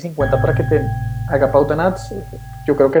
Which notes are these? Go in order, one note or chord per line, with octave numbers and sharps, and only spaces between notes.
G#1 A2 C3 G5 G#6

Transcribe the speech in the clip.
50 para que te haga pauta en ads, yo creo que